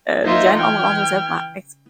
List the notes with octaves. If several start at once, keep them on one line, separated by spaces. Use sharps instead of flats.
A#3 D#4 F4 C5 D#5 E5
E3 G5 F6 G#6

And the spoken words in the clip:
uh, dat jij een ander antwoord hebt, maar echt